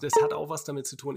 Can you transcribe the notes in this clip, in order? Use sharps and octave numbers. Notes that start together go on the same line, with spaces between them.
A4 A#5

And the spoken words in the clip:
das hat auch was damit zu tun.